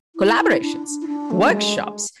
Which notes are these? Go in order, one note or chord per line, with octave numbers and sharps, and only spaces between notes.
E4
E4
D4
E4
D4
A3
F#3
G#3